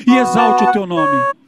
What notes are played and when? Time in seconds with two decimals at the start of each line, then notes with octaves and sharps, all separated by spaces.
0.09 B3 F#4 C#6
0.38 A5
0.58 A5
0.67 F#5
0.96 C#5